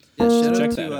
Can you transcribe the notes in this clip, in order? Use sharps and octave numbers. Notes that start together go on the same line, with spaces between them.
A#3